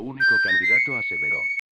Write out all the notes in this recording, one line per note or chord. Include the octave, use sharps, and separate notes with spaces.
G6
A#6
C7
C#7
C#7